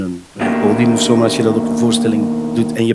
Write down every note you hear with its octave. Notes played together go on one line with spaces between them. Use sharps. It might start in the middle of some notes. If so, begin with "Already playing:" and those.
D#2 B2 A3 A#3 D4 G4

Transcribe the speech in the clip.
een klein podium of zo. Als je dat op een voorstelling doet en je